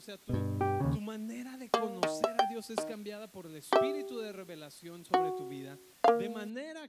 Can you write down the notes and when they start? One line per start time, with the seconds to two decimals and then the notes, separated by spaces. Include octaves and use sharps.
0.29 G2 B2
0.61 G4
0.80 D#2 C#3
1.74 A#3
2.03 D#3
2.24 E5
2.39 G5
2.78 D#3
3.73 G4 E5
5.14 F#4
6.04 A#3 F5